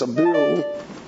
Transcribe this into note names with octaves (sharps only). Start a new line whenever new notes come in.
D#5
A5
D5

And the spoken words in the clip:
a bill,